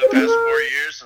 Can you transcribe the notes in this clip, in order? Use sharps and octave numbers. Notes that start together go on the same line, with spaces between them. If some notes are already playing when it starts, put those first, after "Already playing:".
C5
G#4
C4
A4
A#4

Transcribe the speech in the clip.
the past four years,